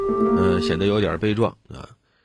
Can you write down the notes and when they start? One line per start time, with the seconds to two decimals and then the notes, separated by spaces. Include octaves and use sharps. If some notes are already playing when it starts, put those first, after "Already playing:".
Already playing: G4
0.09 A3
0.20 A3
0.25 A#3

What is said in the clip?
呃，显得有点悲壮啊。